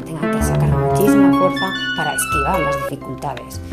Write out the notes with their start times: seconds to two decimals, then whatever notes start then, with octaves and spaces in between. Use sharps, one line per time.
0.22 A3
0.40 D2
0.72 C#3
1.07 C#4
1.33 C#6
1.56 A6
1.75 F#6
2.21 E6
2.53 C#5